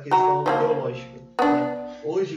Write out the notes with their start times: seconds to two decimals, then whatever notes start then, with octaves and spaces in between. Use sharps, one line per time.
0.11 F#4 A#5
0.46 F3 F#3 A#3
1.39 B3 D4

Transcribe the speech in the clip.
questão ideológica. Né? Hoje,